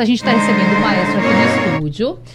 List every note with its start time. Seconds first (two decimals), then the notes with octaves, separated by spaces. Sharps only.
0.25 D3 G#3 D#4 C5
1.20 G2 B2 A#3 C4 D#4 C#5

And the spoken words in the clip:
A gente está recebendo o maestro aqui no estúdio.